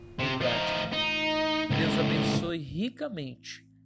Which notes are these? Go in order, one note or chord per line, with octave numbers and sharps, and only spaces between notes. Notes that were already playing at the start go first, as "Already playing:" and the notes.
C3
F3 D#4
D#4
C#2 A2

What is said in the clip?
em prática. Que Deus abençoe ricamente